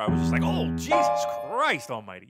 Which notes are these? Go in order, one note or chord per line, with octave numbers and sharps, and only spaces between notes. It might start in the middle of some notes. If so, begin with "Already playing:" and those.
E2
D5 F5 G#5 C6